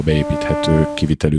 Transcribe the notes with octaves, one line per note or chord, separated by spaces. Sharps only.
D4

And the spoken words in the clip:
beépíthető kivitelű